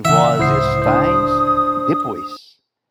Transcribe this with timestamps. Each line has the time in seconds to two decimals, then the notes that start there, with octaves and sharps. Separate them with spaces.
0.05 C#3 E3 E5 F#5
0.39 D1 C#2 E4 C5 D#6 C7
0.82 D4 C5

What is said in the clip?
vós estáis depois